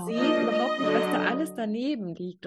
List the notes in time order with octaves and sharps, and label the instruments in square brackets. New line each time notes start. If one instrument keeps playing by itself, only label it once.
[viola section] F3 A#3 D4 D#5
D#5
D3 F#3 D4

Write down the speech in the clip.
Und sehen überhaupt nicht, was da alles daneben liegt.